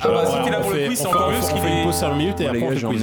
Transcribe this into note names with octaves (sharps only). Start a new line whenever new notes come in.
E3 A#4
F2 D#6